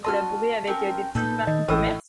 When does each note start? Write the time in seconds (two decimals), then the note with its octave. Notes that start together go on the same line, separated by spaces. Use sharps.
0.04 F#4 D#5 A5 C6 E6 F6
0.67 C4 C#4 A#4
1.15 A#2 D#4 A4 B4 A5 G6
1.47 D#3 D#5
1.68 A1 A2 E3 D#6 E6